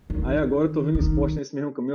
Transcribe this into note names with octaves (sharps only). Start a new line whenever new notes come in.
D#3
D#3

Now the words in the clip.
Aí agora eu tô vendo esporte nesse mesmo caminho.